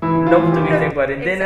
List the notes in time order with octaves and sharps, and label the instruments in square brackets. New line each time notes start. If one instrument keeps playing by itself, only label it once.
[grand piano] E3 E4
F4
E3
G4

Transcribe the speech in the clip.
no estuviste en cuarentena.